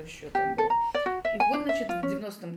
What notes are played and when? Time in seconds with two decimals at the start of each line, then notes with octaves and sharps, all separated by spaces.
0.35 G4
0.58 A4
0.70 A#5
0.94 D5
1.06 F#4
1.25 E5
1.40 G#5
1.53 D4
1.69 E5
1.89 F4
2.03 C#4